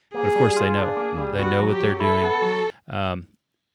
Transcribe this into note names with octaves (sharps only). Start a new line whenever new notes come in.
A#3 G#4
G3
F4
D4 G#4
A#3
G3
B3 F#4
F#3
G4
F#3
E4 A4
B3
F#3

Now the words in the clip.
But of course, they know. They know what they're doing. Um,